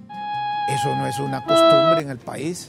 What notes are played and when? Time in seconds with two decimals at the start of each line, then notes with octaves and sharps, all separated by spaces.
0.15 G#5
1.47 E4 E5